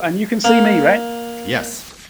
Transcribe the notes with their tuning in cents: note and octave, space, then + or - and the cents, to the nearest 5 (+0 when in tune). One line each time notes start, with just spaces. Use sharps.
A#3 +10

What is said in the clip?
And you can see me, right? Yes.